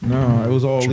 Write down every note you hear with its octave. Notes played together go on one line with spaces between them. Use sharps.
A#2
F2
C3
G#2